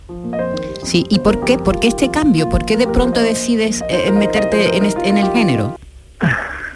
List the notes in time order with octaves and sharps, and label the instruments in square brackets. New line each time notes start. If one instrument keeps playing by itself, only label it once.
[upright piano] F3
A#2
[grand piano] D#5
[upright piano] F2 [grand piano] C5
[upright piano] D#3
G3
F2
G3
[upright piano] G1 [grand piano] C5
[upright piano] G1 [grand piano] A#4
[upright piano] F2 [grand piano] G4
[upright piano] G3
[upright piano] G3 [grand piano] F4
[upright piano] D#3 [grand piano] G4
[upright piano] F2 [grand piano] F4
[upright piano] F3 [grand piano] F4
[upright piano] A#2
[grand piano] F4
[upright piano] A#2
F3
[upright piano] A#2 [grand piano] A#4
[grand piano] G4
[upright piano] A#1 [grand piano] A#4
[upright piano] F3 [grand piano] C5
[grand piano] D#5
[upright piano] A#1 [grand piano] C5
[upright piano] A#2
A#3
A#1
[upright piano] A#3 [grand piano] D#5
[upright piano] D#4 [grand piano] C5
[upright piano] F3 [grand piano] A#4
[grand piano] D#5
[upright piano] D#4 [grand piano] C5
[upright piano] C2 [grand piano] D#5
[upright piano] F3 [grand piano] C5
[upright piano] C2 [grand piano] A#4
[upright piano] D#4 [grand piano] A#4
[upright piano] C2 [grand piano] F4
[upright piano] D#4 [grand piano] F4
[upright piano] F3 [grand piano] G4
[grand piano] F4
[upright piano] D#4
D#4